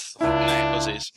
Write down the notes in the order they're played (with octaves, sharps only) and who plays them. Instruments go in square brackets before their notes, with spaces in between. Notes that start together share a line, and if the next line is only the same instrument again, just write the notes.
[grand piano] C#2 E4 [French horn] D4